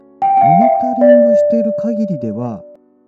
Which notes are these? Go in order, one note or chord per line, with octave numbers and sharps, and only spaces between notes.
G5
G5
F5
E5
D5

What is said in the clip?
モニタリングしている限りでは、